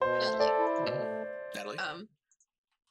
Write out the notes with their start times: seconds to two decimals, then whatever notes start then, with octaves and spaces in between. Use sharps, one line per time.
0.01 B2 C5
0.21 A3
0.33 E5
0.40 A4 D5
0.59 E4
0.78 B2
0.97 A3